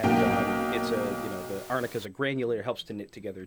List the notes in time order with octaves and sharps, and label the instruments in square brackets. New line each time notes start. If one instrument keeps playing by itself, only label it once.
[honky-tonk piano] B1 A#3 G5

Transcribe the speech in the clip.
And um, it's a you know the arnica is a granulator helps to knit together